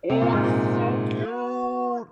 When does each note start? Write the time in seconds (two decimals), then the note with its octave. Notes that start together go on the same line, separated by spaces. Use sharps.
0.10 C3
0.22 A#2
0.33 G#2
0.44 A#2